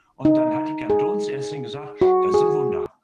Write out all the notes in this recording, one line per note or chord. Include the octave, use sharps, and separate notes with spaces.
D#4
G#4
F#4
G#4